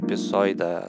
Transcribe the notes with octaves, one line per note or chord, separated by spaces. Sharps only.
F#3 G#3 A#3 D4 D#4 F4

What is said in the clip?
o pessoal aí da,